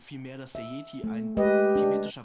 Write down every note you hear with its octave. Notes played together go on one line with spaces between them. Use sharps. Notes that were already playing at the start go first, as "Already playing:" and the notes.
E5
A3
G#3 G4 B4 D#5
D4